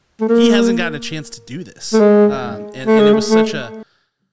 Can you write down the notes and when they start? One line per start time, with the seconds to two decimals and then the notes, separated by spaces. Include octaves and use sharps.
0.21 A3
0.29 A#3
1.93 A3
2.00 G#3
2.86 A3
2.99 G#3
3.14 A3
3.30 A3